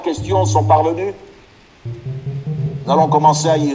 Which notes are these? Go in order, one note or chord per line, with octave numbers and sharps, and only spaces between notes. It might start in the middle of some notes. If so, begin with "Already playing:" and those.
G2
G#2
A#2
C3
C#3
D#3
C3
C#3
F3
C#3
D#3
D#3
C#3